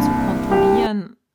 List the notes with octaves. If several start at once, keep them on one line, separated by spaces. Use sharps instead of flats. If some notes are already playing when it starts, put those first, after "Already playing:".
Already playing: C2 C3 A#3 D4
G4